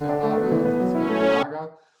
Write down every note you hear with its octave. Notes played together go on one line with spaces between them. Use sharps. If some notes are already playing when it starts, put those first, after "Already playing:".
Already playing: D3
D4
A3
B3
E3
B3
F#3
C#4 E4
A3
C#4